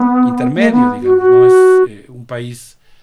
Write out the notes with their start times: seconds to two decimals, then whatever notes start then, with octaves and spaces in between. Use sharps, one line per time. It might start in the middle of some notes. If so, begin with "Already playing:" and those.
Already playing: B3
0.56 A#3
0.71 B3
1.02 F#4
1.17 F#4